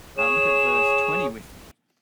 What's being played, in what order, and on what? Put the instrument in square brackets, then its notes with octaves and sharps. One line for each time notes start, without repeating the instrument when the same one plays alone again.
[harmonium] G#4 C#5 [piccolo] E7